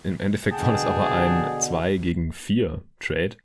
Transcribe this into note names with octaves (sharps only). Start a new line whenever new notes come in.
B2 D3 G#4 F#5 G5 A5